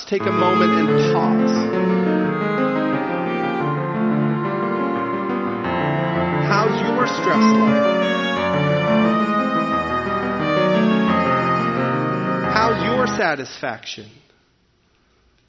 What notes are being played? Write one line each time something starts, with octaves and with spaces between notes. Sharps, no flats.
A2 G#4
E3
A3
C#4
D3 A4
F3
A3 A4
C4
A#2
F#3
A#3
D#4
D#3 G#4
G#3
C4
D#4
C#3 G4
F3
A#3 G4
C#3
D3 F4
F3
A3
D3
E3
G3
A#3
C#4
A#2
G3
B3
A#2
F2 E4
D3
F3
F2
D3 E4
G3
A#3 A#4
D4
C#3 C5
E3
A3
C#3
C#3 D5
F#3
A#3 C#5
C#4
F#2 D5
D3
F3
A3
E3 D#5
G#3
C4
E3
E2
B2
G3
B3
D#3 D5
F#3
A3 C#5
C#4
F2 D#5
C3
F3
A#3
C3 D#5
D#3
F#3
C3
E2
C3
E3
G#3